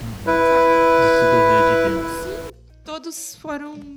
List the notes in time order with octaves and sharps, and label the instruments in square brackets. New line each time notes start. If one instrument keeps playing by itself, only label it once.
[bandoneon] E4 B4